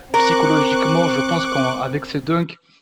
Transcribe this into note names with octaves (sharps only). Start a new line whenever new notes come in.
C4 A#4 C#6 D6 F#6